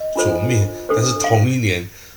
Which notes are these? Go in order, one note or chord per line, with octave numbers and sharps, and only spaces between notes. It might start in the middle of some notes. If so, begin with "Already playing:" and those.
Already playing: D#5
D4 F4 A4 C5
D4 A4 C5
F5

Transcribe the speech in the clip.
所灭，但是同一年